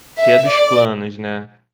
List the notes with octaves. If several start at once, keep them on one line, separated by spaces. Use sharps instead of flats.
E5
D5